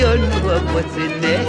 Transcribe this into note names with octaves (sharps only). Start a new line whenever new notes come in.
D#2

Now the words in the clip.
eu nu mă pot ține